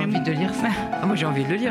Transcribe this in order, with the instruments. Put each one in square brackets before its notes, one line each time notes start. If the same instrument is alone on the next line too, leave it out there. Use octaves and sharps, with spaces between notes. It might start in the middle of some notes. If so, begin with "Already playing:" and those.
Already playing: [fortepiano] C4
C3
F#5
C4
G#5
A3
C3 A5
A3 G#5
E3 F#5
C3 F#5
G#3 G#5
G#3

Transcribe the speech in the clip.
même- envie de lire ça. Ah, moi, j'ai envie de le lire.